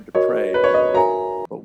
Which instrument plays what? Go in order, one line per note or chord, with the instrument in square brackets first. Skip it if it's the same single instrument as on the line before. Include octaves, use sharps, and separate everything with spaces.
[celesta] F#4 A#4 D#5 [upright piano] C#5
[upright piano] B4
C#5
D#5
[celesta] F#4 A#4 E5 G#5 [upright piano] A#5